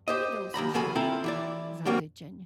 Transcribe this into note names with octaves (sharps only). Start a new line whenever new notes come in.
G4 C5 D#5
D#2 G#2 A#5 B5
F2 C#3 F#3 A4 G#5 B5
C4 E4 F4 A4 A#5 B5
E3 E4 D5
D3 E3 F#3 G3 A#3 C4